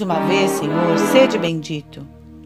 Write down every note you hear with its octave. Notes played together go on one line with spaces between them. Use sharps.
D#3 G3 C#4 G4
E3 G#3 B3 D4 E4 G#4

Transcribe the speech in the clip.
uma vez, Senhor, sede bendito.